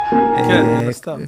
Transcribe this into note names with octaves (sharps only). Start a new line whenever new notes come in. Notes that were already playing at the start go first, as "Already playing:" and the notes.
Already playing: G#5
A#3
D#3
A#3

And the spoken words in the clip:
כן, אה, מן הסתם.